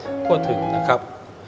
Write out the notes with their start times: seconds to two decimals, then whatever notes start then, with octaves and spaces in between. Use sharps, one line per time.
0.05 C#4 C#5
0.25 F5
0.31 E3
0.43 G5
0.57 E3
0.62 G#5
0.73 F5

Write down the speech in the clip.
ทั่วถึงนะครับ